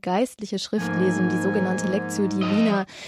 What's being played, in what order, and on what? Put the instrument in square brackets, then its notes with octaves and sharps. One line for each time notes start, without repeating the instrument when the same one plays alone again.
[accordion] G#2 [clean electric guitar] F3 A3 A#3 [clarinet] G#5
[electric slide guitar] F3 D#5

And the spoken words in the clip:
geistliche Schriftlesung, die sogenannte Lectio Divina,